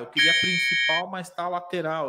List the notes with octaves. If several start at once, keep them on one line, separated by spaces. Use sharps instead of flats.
G#6 A#6 C#7 D7 G7